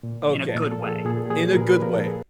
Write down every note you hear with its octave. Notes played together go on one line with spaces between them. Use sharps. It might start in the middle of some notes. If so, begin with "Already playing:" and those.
A#2
F3
A4
A#2 A#4
A4
F3 G#4
A4
A#2 G#4
G#4
G4
F3 G#4
B4
A#2 A#4
B4
F3 A#4
A4
G#4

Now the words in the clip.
Okay. In a good way. In a good way.